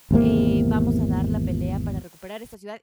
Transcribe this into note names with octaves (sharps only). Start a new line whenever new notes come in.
G#1 E2 C3 A#3